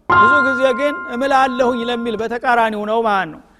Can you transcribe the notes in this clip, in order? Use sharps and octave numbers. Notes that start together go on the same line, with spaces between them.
C6 F6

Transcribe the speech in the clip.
ብዙ ጊዜ ግን እምላለሁኝ ለሚል በተቃራኒው ነው ማለት ነው